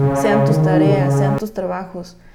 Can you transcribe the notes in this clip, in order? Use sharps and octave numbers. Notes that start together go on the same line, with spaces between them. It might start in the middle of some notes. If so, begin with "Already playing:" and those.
Already playing: C#3
D#3
C#3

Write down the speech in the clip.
sean tus tareas, sean tus trabajos,